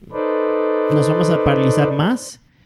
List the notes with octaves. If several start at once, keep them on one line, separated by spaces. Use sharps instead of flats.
D#4 A4 B4 C5 D5